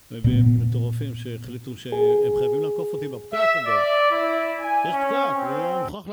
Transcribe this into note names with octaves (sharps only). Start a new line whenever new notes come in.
A#2 B3
G#4
E5
D5
E4
G#5
C#4
C4